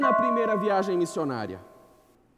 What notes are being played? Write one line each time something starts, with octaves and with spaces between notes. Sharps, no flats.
D#5 E5 C6 C#6 F#6 B6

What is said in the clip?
na primeira viagem missionária.